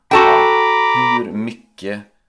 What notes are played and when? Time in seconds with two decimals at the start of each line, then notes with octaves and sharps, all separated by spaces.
0.11 F#4 A4 G5 A#5 B5 D6